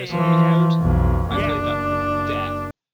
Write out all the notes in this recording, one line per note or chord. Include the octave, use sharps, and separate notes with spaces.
E3 F3
B1 F2
F#1 D4